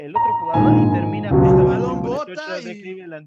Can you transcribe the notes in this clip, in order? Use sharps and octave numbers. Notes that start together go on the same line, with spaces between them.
A#5
A#1 G#2 D#3 G#5
C#2 B2 F#3